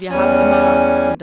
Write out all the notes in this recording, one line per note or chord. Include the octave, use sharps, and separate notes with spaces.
E2 G3 C#4 G#5